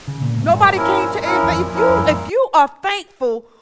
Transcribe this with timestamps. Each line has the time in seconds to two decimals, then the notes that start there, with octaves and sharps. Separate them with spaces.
0.08 C#3
0.22 A#2
0.36 A2
0.50 G2 A#2
0.75 F3 C#4 E4 A#4
0.99 A#2
1.23 F3 C#4 E4 A#4
1.43 E2
1.49 F2 A#2
1.73 F3 C#4 E4 A#4
1.89 F2
1.98 G2 A#2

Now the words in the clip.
Nobody came to if, if you if you are thankful